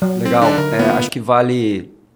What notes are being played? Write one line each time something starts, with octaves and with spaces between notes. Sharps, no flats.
F#3
C4
D3 D4 D#4
D3 A#4
A#3 B3 F4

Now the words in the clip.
Legal. É, acho que vale